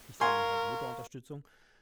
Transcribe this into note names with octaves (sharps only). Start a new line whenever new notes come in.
A#4 F5 G#5 C6 C#6